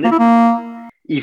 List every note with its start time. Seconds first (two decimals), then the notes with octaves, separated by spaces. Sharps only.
0.04 A#3
0.12 E4
0.19 A#3